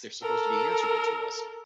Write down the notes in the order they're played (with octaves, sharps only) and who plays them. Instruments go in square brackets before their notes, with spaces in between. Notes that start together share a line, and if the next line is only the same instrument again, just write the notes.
[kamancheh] A4 A#4